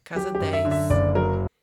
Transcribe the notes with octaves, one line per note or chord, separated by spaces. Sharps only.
F#3 G4
G4
F#2
E5
D3
E5
F#1 D5
F#3 A#4